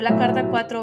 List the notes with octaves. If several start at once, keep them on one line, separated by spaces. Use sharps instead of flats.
B1 A2 F#3 E5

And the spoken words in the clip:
la carta cuatro